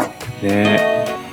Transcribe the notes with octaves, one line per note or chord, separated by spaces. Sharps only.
A3 D#5